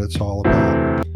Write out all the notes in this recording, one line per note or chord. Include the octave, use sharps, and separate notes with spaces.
D2 C3 E3 A3 C4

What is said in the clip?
it's all about.